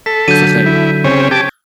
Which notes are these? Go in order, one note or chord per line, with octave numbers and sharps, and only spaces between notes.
A4 B6
D3 F#3 G6 D#7
E4
C#3 C4 C#5
G4 A5 D6 G#6